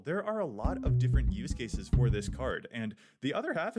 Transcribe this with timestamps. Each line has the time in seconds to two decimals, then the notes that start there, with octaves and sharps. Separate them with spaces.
0.64 C4
0.86 B2
1.13 A#1
1.27 F#3
1.50 E3
1.74 A#3
1.93 C3
2.09 G2
2.28 C#2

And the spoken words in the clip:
There are a lot of different use cases for this card, and the other half